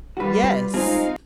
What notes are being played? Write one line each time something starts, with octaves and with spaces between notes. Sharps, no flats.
G3 F4 F#4 B4
G#3 C4 D#4 F4 G#4 F5